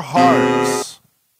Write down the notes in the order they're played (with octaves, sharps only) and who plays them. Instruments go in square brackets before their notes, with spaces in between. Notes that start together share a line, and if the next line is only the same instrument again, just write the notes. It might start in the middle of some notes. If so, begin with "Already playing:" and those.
[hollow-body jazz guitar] D#2 C4 [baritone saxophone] B2 [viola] G#4 D#5